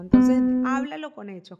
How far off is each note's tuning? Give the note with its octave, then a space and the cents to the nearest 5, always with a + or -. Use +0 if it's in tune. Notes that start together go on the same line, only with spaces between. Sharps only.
B3 +40